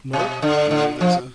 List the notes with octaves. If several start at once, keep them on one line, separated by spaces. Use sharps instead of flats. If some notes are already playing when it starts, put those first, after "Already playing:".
B2
D3
D3
F3